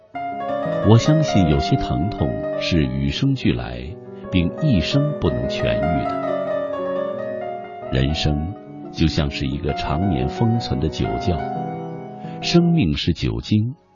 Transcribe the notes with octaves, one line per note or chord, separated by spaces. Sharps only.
C#3 F5
G#3
C#5
C#3 D5
E3 D#5
D5
C#3 C#5
G#3
D#5
C#3
F5
E3
G3 F5
D3
D3
G3
G3 D#5
D3
D#5
D3 D5
G3
G3
B2
B2
G3
G3
B2
B2
G3
G#3 C#5
B2
B2 D#5
G#3
G#3 D5
B2
B2 D#5
G#3
F#3 D#5
C#3
F5
C#3
E5
F#3
D#5
F#3 D5
C#3 D#5
D5
C#3
C#5
F#3
C#5
G#3 D5
B2
D#5
B2
F5
G#3
G#3 F5
B2 D#5
E5
B2
F#5
G#3
D3
G#3
D3
F3
D3
G#3
D3
F3
F#3 F5
B2
B2 F#5
F#3
F#3 F#5
B2
B2
F#3
C3 F5
G#3
C3 F#5
E3
C3
G#3
C3
E3
G3 F5
B2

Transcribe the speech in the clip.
我相信有些疼痛是与生俱来，并一生不能痊愈的。人生就像是一个常年封存的酒窖，生命是酒精，